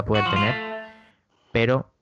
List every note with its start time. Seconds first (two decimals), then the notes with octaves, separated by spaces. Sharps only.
0.15 F#4
0.26 F3
0.36 F4
0.47 A3